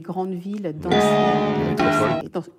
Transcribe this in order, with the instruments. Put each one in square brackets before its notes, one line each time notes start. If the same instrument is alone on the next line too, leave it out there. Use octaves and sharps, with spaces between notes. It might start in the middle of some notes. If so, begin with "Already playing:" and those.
[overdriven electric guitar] D2 [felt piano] G#3 [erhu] D#5 [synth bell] F#5
[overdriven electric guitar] D#2 [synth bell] D4 [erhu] E5